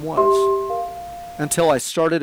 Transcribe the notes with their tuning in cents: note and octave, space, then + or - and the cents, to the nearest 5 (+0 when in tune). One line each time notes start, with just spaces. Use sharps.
G4 +0 E5 -15 C6 +20
A#4 +0 F5 +0